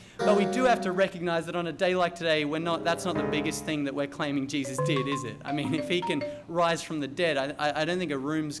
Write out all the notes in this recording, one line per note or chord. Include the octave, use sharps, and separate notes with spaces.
F#3 G3 A#3 A#4
G#2 C#3 G3
C#2 D3 D#5
C#5
D3
C#6
C6
F5
C4
D5
A#5
D5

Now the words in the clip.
But we do have to recognize that on a day like today, we're not, that's not the biggest thing that we're claiming Jesus did, is it? I mean, if he can rise from the dead, I, I don't think a room's